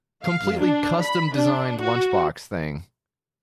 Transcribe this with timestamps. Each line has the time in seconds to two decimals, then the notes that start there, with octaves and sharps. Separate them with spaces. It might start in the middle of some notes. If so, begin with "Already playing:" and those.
0.23 F5
0.59 D4
1.03 B5
1.35 D4
1.81 F#4